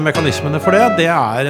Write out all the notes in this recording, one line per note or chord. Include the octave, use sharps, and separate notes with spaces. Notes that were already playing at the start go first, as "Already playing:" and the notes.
F#2 F#3 G#4 C#5
E5